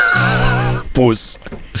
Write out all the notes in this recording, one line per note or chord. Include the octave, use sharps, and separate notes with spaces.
B1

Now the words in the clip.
Bus.